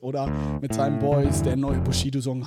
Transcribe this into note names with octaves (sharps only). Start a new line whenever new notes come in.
D2
A2
C#3
E2 G2 D3 E3
E1 F2